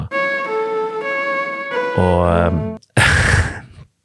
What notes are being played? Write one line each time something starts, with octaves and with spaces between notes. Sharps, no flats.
C#5
A4
C#5
B4
A3